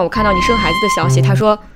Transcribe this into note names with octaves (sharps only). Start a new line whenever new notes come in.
D1 C6
C3